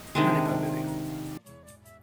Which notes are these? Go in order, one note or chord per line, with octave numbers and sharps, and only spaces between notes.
C3 D#3 G#3 D4